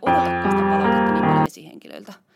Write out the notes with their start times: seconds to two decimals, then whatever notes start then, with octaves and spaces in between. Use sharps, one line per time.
0.06 F2 G5
0.45 G3
0.84 A#3
1.23 D#3